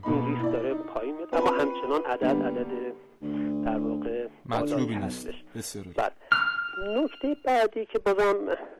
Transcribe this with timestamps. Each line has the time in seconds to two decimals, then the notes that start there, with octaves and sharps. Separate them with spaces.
0.03 B2 A#3 D#4 B5
0.39 E4 D5
0.71 D#4
1.32 C4 C#4 F4 B4
2.21 D3 G3 A#3 B3
3.21 D2
4.56 D3
4.93 B1
6.32 F6